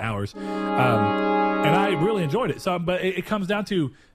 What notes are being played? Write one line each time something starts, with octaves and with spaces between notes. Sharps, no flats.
G3 G#3 C#4 D#4 G#4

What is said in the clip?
hours. Um, and I really enjoyed it. So, but it, it comes down to